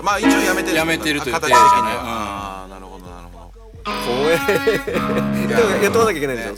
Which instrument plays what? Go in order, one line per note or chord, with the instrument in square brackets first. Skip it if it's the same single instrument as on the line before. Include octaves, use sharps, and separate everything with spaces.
[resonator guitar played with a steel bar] F#3 G#3 C#4 E4 A#4
[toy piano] D#5 E5 B5 D#6 E6
[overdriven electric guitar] G#3 B4
C#4
C#2
B1 G2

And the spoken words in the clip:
まあ一応辞めてる辞めてるという形体じゃない。的にはうんああなるほどなるほど怖え。いでも雇わなきゃいけないんですよね。